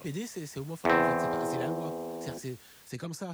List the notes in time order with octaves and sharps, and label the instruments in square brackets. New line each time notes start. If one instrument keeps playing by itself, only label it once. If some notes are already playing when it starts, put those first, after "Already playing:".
[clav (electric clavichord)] E2 C4